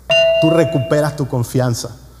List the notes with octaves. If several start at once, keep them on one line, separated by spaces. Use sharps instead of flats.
E5 F7